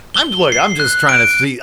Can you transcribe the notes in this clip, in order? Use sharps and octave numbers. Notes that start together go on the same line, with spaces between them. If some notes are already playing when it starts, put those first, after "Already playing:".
G7
C7
F#6
D7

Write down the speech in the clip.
I'm look. I'm just trying to see.